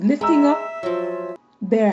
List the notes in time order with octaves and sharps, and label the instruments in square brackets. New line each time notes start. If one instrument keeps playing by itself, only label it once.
[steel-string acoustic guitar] G#3 [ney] D#5 [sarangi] E5 [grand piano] A#5 E6
[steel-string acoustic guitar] F3 F#3 [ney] F4